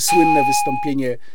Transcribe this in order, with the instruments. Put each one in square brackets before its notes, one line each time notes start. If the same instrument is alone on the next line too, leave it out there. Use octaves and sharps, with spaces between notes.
[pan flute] G#5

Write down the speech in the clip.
słynne wystąpienie